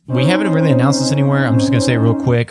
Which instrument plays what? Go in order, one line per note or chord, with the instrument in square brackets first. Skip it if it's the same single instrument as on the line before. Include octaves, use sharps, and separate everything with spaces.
[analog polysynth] C4 C#4 D#4 C5